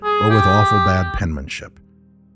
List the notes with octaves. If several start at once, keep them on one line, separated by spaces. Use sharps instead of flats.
G#4
G4